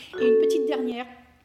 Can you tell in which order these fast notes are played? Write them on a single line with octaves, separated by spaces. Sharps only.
F#4 A4 C#4